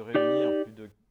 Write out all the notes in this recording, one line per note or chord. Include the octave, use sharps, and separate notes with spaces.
D#4 G4 D5